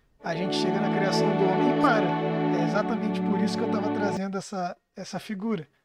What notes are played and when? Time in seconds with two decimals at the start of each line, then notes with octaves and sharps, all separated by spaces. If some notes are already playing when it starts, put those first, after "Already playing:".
0.24 E3 A3 D4 F#4
2.83 A2 F#3 A3 D4 F#4